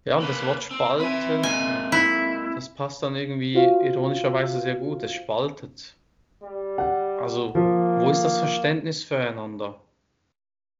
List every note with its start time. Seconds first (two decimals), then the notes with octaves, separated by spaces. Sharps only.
0.20 A#3 B4
0.71 C4
0.99 C4 B4 E5 G#5
1.43 G#3 A#3 G#5
1.92 E4
3.54 F4 F#4 C5 F5
6.43 G3
6.78 F#5
7.55 F3 A#3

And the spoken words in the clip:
Ja, und das Wort Spalte, das passt dann irgendwie ironischerweise sehr gut. Es spaltet. Also, wo ist das Verständnis füreinander?